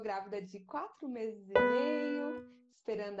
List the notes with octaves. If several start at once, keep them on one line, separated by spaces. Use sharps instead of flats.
B3 B4